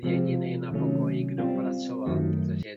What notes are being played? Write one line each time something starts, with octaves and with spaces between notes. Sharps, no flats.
C3 F3 G#3 C4 F4
C3 D#3 F#3 A3 C#4
G3 C4 F4
F#2 D#3 F#3 A3